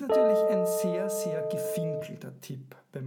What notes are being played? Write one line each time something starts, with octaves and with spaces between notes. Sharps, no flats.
A4 D#5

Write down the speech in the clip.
natürlich ein sehr, sehr gefinkelter Tipp, wenn